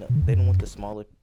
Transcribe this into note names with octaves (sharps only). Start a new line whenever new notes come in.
B2
D3
E2
C3
F#2